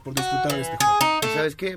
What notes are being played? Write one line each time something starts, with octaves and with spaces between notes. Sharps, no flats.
F#4
E3
G#4
D#4
A3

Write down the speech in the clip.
por disfrutar de este juego. ¿Y sabes qué?